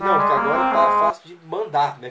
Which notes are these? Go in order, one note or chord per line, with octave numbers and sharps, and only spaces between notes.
G3
G#3
A#3
C4
G#3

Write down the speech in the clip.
Não, porque agora tá fácil de mandar, né?